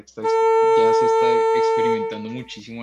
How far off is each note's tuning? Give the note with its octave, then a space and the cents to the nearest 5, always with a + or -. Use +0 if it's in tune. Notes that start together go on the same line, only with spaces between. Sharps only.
A4 +35